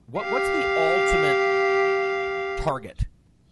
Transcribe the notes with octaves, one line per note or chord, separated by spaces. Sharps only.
G4 F5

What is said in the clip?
What what's the ultimate target?